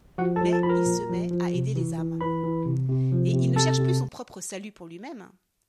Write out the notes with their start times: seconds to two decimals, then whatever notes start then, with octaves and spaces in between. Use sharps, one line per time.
0.18 F3 F#4 F#5
0.36 A4 A5
0.41 F3
0.52 A4 A5
0.63 F3 B5
0.69 A#4 A#5
0.86 A#2
1.09 F3
1.31 F3
1.54 C3
1.76 E3
1.98 E3
2.21 E3 B4 B5
2.44 E3
2.66 C3
2.89 C3
3.12 F3
3.33 C3
3.56 C3 A4 A5
3.78 C3